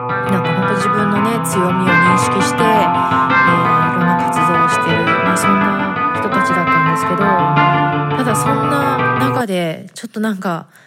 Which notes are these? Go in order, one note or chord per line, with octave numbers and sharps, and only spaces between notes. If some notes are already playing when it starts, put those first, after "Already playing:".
Already playing: B2
G3
B2
E3 B4
G3
B3
E3
C3
E3
C3
C3
D4 C5
B2
B2
D4
F3
C3
C3
C3
G3 C5
B2
B3
B2
F3
C3
B3
B3
A2 B4
A2 B4
G3 E4
G3 D4
B3 E4
D4
D4
B3
A2
C4
C4
C4
A3
A3
F3
D3
D4 F4
D4
D3
D3
B2
A3
B2
B2
B2 G4
B2